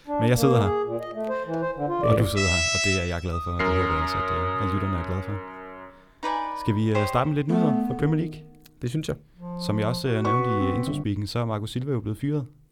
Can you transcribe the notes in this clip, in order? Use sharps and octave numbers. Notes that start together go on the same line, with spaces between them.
D4
A#3
G#4
A#2
D#5
A3
C5
E3
C5
D3
F4
D5
E5
D#6
F#2 A#4 C7
D#4 B4 D5 G#5
G4 C5 C#5 D#5
A3 B3
D#3
F3
F#4
B3 C#6
C4
G1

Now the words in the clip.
men jeg sidder her, og du sidder her, og det er jeg glad for, og det håber jeg også, at, øh, at lytterne er glade for. Skal vi øh, starte med lidt nyheder for Premier League? Det synes jeg. Som jeg også uh, nævnte i introspeaken, så er Marco Silva jo blevet fyret.